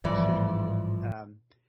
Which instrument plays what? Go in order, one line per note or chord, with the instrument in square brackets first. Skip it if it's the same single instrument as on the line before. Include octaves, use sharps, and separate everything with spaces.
[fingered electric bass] A1 G#2 G3 [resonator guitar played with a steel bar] F2 E3 D5 [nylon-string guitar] F3